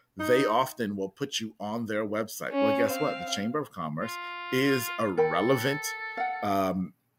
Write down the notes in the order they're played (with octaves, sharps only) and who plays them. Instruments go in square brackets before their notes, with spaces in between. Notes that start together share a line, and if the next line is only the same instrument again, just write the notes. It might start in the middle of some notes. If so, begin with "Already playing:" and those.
[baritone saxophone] D#4
[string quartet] C#4
C4 F5
[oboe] F4
[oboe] A4 [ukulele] A#4 G5 B5
[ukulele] F5 F#5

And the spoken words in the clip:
they often will put you on their website. Well, guess what? The Chamber of Commerce is a relevant um,